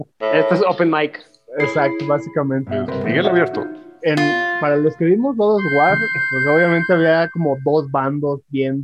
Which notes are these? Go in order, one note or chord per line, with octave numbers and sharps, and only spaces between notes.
A2
E4 G#4 C#5 C7
G2 B2 E5
C#2 C3 A#4 B4 C6
A#2 D#3 F3 A3 B3
F#4 C#5 E5 F#5
D#4 F4
F4
C6 G6